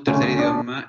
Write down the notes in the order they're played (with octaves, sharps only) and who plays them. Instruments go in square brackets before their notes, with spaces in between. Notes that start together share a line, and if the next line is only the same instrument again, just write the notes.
[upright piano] D2 [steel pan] C#4
[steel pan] C#4
D4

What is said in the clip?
o tercer idioma